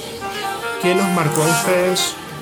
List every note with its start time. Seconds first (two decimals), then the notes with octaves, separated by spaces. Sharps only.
0.21 G3 G4
0.32 G#4
0.42 A#2 G4
0.62 A#3
0.82 A#2 F4
1.03 G3
1.24 A#2
1.44 A#3
1.64 A#2
1.85 G3
1.97 F4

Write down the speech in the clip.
¿Qué los marcó a ustedes?